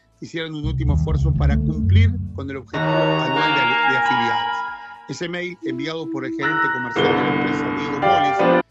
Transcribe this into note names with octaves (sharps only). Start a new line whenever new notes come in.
C2
D#2
C#2
D2
A3
F#2
D#2 F#4 A#5
A#3 A#4 G#5
B5
E4
A#5 E6 F#6 A#6
G1 C2 D3 B3 G7
G4 D5 F5 G5
F3 B3 C4 D4 F4 B4